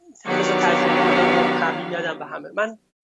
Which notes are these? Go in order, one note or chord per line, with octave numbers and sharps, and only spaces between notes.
D#3 F#3 B3 D4 G4 F5